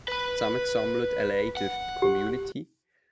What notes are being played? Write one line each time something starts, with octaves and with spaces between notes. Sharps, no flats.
B4 B5
F#5
G4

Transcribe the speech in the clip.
zusammengesammelt, allein durch die Community.